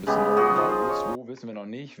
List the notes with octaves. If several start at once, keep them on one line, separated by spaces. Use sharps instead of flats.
C#3 G#3 B3 G4
F4 F#4 G#4 D#5
F3 D#4 C5
C#5